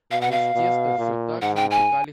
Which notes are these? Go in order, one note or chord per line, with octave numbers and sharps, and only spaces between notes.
B2 F5
F#5
F5
B2
A#2
G#2 F#5
G5
G#5